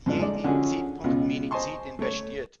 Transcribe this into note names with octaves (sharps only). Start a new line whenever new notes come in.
F2 G#2 F3 D4
G#3 D#4 D5
D3 F3 C#4 D#4 F#4 G#4
C#2 B2 F4
C5 D#5 G#5 A5 C6 C#6
A3 C#5